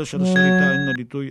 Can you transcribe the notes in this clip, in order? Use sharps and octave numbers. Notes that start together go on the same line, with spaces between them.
F#3
G#6